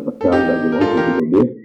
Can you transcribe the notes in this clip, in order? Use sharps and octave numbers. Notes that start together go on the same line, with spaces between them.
A4
D#4 G4
A#4
F4 A4
G4 A#4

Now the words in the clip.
pedang gak ngomong jadi gue